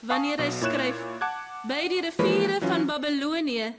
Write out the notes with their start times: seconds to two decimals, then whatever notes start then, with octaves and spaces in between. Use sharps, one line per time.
0.10 F5 G#5 A5 C#6 D#6
0.38 B1 B2
0.61 A#2 E4 C#5 F#6 E7
1.21 F#5 A5 D6 F#6 G#6
2.19 E3 F3 G#3 A#3 B4 C#5
2.61 E3 F#3 C#4 F4